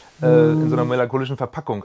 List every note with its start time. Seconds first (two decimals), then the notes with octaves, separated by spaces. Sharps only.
0.19 D#3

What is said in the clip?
äh, in so einer melancholischen Verpackung.